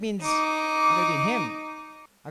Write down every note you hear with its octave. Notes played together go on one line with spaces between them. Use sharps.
D#4 D6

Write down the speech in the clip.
means I gotta be in Him. I